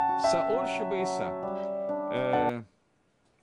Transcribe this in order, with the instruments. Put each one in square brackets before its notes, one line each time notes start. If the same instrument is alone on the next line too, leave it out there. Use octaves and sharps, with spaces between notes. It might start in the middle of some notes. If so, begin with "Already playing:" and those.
Already playing: [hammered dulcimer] C#4 [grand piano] F#5 G5 A5
[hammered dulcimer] F#4
[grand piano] E5 G5
[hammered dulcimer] F#3
F#3
G3
D4
[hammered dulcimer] D3 [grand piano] F#5 A5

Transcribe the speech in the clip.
Саор Шабаиса. Э,